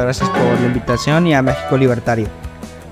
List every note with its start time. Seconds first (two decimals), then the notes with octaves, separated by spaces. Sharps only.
0.20 F#3 G4 C#6
0.34 D2 F3 G#3 C#4 F#4 D6
0.88 C6 C#6
1.47 D5 E5 F#5